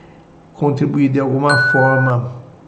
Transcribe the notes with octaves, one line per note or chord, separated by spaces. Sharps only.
F#6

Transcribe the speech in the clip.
contribuir de alguma forma